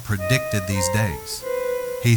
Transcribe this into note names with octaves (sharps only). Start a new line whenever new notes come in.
D#5
C5 A#5
A4
B4 C5